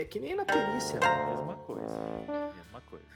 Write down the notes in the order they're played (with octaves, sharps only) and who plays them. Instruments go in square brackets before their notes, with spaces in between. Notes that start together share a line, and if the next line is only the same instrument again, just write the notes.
[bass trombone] D2 [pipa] G3 A#4
[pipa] C5 F5 A#5
[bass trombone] A1
D4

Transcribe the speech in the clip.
É que nem na perícia, né? Mesma coisa. Mesma coisa.